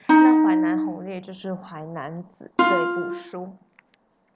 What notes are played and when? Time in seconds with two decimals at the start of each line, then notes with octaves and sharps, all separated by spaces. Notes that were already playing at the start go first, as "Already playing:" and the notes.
0.09 D#4
2.59 F4